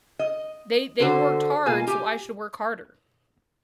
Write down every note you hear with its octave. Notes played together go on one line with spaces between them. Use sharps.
D#5
D3 F#4 A4 C5
B2 A#3 F4 G#4 G#5
G4 G#5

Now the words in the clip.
They they worked hard, so I should work harder.